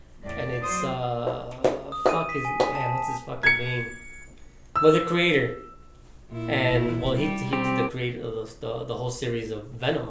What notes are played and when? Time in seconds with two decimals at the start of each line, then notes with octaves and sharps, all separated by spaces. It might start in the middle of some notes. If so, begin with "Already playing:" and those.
0.24 E2 A2 D5
0.63 F#3 C5 D#6
1.92 D#6
2.09 D#7
2.29 B6
2.45 G#5
2.75 A5
2.89 A5
3.43 G#6 C#7
4.76 E6
6.30 A#2 E4
7.16 G3
7.53 G3 C4 G4